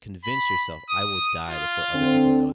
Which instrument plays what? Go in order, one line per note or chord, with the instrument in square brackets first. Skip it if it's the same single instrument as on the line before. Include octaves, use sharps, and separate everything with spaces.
[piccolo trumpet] B5
D#6
F4
[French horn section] D3 C4